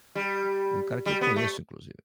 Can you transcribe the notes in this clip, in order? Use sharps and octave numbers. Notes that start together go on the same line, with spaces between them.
G3
G3
B3
A3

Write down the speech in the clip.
um cara que eu conheço, inclusive.